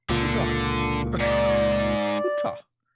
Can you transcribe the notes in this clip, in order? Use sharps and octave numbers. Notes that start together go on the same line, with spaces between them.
C#2 A#2 D3
G#2 D5